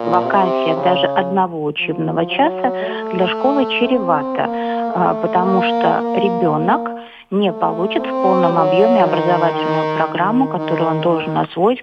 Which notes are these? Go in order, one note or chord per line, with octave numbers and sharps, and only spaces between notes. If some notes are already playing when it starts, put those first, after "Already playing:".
Already playing: A#2
C3
C#3
F3
F#3
A3
C4
A#3
A3
A#3
A#3
A#3
A3
C4
F#3
D#3
D#3
D#3
D#3
D#3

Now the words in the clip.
вакансия даже одного учебного часа для школы чревата, а, потому что ребенок не получит в полном объеме образовательную программу, которую он должен освоить